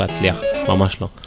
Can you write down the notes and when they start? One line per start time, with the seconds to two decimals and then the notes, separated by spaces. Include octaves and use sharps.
0.09 E3 G#4
0.31 A3
0.42 C#5
0.54 C#4 D5
0.65 C#5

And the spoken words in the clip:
להצליח, ממש לא.